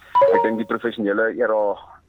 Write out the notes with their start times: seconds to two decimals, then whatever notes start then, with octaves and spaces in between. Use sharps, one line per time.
0.15 B5
0.22 C#5
0.28 A#4
0.34 A#5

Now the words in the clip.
ek dink die professionele era